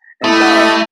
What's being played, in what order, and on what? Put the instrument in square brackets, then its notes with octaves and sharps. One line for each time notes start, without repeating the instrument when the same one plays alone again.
[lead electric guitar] A3 [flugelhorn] E4 [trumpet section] G4 D#5 D#6